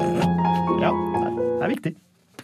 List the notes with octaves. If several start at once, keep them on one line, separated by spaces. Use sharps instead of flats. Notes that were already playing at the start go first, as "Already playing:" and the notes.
Already playing: F2 F3 G#3 G#5
F2 G#5
A#5
G#5
F3 G#3 C#6
B5
A#2 G#5
B4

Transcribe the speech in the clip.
Ja, det er viktig.